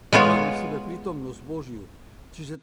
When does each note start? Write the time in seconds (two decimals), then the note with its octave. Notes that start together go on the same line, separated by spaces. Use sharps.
0.13 G#3 B3 F4 C#5